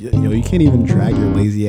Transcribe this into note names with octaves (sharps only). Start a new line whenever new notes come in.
G#2 D3 C4
F1
F2 B2 C4
A#2 D3 F3 F#3
F#1 E2 G2 C#4